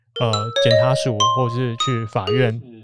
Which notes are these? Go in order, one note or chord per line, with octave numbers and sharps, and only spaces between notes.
A#4
E6
C#5
D#5
C6
D#6
G#4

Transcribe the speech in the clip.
呃检察署，或者是去法院。